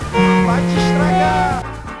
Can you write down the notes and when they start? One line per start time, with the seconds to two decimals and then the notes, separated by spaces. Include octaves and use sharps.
0.13 F#3 A#4
0.45 F3
0.76 G#4
1.08 F#4